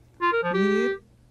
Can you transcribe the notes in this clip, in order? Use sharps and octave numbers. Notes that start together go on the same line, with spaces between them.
F4
A#4
F3
G4